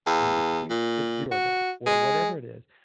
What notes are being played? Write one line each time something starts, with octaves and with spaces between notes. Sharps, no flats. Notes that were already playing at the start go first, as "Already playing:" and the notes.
E2
A#2
F#4
G#3